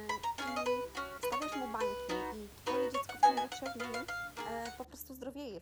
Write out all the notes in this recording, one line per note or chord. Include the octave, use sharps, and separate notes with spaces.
B5
A#5
C#4 F4 G#4 G#5
F5
D#5
B4
C#4 F#4
B4
C#5
D#5
C#4 G#4
B4
B3 D#4 F#4
B3 D#4 F#4 B4
C#5
F#5
B3 D#4 F#4 G#5
G#5
F#5
F5
B3 F#4 F5
F5
F5
A#3 F4 G#4
F#5